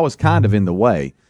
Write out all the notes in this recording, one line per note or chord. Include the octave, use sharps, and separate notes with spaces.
G#2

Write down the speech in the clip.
was kind of in the way.